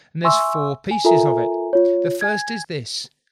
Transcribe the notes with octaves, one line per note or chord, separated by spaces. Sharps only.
E5 G#5 C6 C#6 E6
G#5
F4 A4 A#4 E5 G#5 A#5
F4 C#5
G#5 G#6